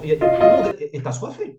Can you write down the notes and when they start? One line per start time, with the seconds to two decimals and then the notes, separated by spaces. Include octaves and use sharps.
0.21 F4 D#5
0.41 F4 D#5